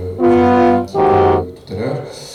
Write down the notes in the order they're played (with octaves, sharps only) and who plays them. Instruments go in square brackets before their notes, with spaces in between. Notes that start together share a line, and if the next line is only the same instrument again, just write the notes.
[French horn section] B3 F4
D#2 G#2 D#3 F#4 G4